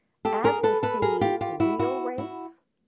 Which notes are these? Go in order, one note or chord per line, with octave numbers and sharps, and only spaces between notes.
G4 A4
G#4 A#4
A4 B4
A4 B4
G#4 A#4
F4 G4
F4 G4
E4 F#4
E4 F#4
E4 F#4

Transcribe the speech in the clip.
As we see real rates